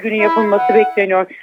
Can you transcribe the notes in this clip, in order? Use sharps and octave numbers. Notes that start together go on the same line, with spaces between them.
E4
F#5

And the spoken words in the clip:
günü yapılması bekleniyor.